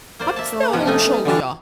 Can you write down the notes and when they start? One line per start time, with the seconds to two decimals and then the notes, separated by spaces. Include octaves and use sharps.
0.19 A#3 C5 D5
0.36 E5 A5
0.73 C3 F3 C#4
0.87 A3 C#4 D#4 D#5
1.25 D3 E3 G3 D4